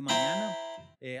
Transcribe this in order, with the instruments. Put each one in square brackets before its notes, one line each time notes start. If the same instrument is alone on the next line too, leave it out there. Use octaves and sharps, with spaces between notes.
[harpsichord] E4 C5 G5 A#5 B5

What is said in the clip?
mañana, eh,